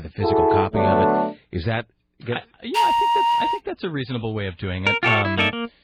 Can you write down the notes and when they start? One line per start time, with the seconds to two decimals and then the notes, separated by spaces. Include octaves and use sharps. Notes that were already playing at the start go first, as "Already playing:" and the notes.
0.21 E4 F#4 G#4 A4
0.74 D3 F#3 A3 B3 D4
2.75 A#5
4.87 A#4
5.03 F4 G4 A4 C#5
5.25 E4
5.38 A#3 D#4 A4 D5 E5
5.53 A#3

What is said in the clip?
the physical copy of it. Is that? I, yeah, I think that's I think that's a reasonable way of doing it. Um,